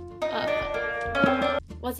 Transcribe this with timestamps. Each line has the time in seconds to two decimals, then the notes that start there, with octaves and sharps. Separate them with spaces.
0.22 D#4
0.47 D4
0.74 A#3
1.15 C#4
1.26 C4
1.42 D4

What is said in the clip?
uh what's